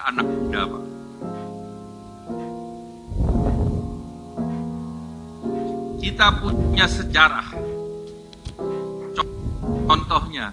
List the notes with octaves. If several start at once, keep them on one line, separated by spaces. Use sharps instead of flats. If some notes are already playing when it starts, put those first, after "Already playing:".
C#3 G3 A#3 C#4 F4
G#2 F3 C4
E3 A#3 F4 A#4
E2 C#3 F3 A#3
E2 E3 A#3 E4
C#3 G3 A#3 F4
A#2 G3 A#3 F4
E3 G#3 E4 G#4
C3 E3 G3 C4
C#2 C#3 E3 A#3 C#4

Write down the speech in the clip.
anak muda, Pak? Kita punya sejarah. Contohnya,